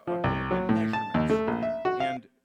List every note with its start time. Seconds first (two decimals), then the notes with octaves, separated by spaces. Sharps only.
0.07 F3
0.24 C2
0.51 F#3
0.69 A2
0.93 A5
1.14 D#2
1.30 A3
1.47 A#1
1.63 E5
1.85 F#4
2.00 F5